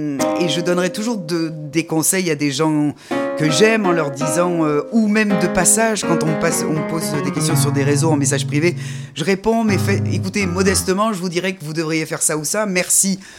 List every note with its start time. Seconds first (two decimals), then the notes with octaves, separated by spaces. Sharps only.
0.19 C4 D#4
3.11 C#4 F4
3.43 C#4
3.48 C4 D#4
3.84 C#4 F4
4.21 C4 D#4
5.30 G#3 C4
6.03 A#3 C#4
6.27 G#3 C4
6.47 C4
6.52 F#3 A#3
6.76 F3 G#3
7.02 G#3
7.14 F#3
7.26 F3
7.37 D#3
7.49 A#2 C#3
9.68 G#2 C3
10.41 F#2
10.66 F2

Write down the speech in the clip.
et, je donnerai toujours de, des conseils à des gens que j'aime en leur disant, euh, ou même de passage, quand on me, pose des questions sur des réseaux en message privé, je réponds, mais écoutez, modestement, je vous dirais que vous devriez faire ça ou ça, merci.